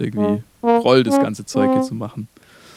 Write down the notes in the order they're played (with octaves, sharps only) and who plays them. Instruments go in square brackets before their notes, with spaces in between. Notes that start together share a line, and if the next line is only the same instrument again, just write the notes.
[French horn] G#3
A#3
C#4
C4